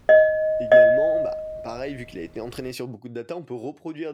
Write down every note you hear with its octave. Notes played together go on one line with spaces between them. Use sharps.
D#5
D#5